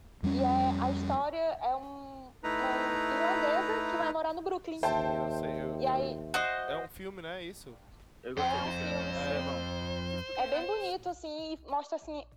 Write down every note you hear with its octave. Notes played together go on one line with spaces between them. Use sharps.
F2 G3 A3 C#4
A3 D#4 E4 B4 A#5
D#2 C5 E5 G5 A5
F#4 C5 D#5
F2 C5